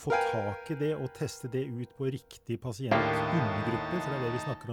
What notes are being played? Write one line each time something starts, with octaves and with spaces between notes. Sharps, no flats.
A#4 B4 F5 G5 G#5
D#2 A2 A#3 D4 D#4 G4 F5 A5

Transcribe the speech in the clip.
få tak i det og teste det ut på riktig pasientundergrupper, for det er det vi snakker